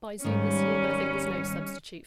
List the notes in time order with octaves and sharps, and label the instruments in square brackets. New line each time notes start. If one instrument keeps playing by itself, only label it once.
[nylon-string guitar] D#2 G#2 D#3 [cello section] G3 [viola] C#4